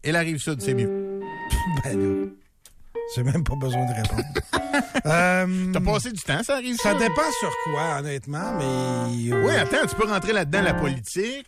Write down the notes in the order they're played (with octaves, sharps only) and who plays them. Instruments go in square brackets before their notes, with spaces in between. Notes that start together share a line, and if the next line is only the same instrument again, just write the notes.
[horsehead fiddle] G3
A#5
G3 D4
[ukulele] A#4
A5
C#5 D5 F#5 G5
C#4 D4 E5 F#5
F5
[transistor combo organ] A#4 B4
[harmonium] F3 C4 D4
[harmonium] F4 F5 [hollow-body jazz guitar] G4
[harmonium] G#2 D4 G5 [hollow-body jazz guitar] F3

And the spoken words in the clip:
et la Rive-Sud, c'est mieux. ben là. J'ai même pas besoin de répondre. Euh, T'as passé du temps, ça arrive ça dépend sur quoi, honnêtement, mais. euh, Oui, attends, tu peux rentrer là-dedans la politique.